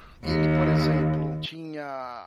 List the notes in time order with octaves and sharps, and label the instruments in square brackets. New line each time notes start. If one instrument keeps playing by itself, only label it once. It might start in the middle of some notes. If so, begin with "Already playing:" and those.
[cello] D#2